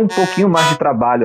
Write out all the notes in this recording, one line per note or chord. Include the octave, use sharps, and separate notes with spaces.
F#3
B3 E4 B4